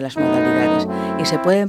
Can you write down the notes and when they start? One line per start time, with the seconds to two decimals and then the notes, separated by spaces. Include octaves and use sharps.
0.16 F#2 F#3 A3 B3 D#4
0.88 C4 E4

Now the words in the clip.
las modalidades y se pueden